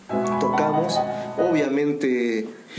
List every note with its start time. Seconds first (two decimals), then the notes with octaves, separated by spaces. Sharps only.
0.09 B2 G#3 B3 E5 G#5
0.24 C#6
0.31 G#5 B5
0.44 B5
0.53 F#5 A5
0.73 D#5 F#5
0.89 G#5
0.95 D#5 F#5
1.38 B4 D#5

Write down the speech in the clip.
tocamos, obviamente